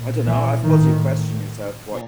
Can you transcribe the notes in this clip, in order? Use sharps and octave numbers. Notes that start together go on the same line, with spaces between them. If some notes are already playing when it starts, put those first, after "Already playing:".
Already playing: A#2
E3
A2 D#3